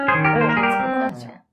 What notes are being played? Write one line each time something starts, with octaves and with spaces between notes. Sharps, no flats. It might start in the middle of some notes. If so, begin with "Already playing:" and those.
Already playing: C#4
G#4 C5
D#3
G4 A#4
A#3
C5
A#4
G3 G#4
G4 A#4
C4